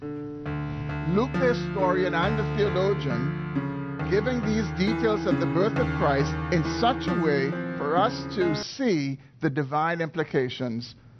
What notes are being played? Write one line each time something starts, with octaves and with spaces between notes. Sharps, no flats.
D3
D2
D2
F3
D3
D2
D2
F3
C#3
D#2
D#2
E3
C#3
D#2
D#2
E3
F3
C4
C#3
G#3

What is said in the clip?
Luke, the historian and the theologian, giving these details of the birth of Christ in such a way for us to see the divine implications